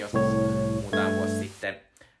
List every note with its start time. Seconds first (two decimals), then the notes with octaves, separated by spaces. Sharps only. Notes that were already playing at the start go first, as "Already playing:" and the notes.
0.13 C2 A2 C#5
0.92 G2 A3 G#6